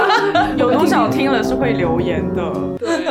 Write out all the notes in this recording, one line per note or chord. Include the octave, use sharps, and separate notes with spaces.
D#3
G#2
A#1
G#3
E3
C3
C2
C2
C#3
E2
F1
F#3
F#3
C#3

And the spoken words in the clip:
有多少听了是会留言的？对，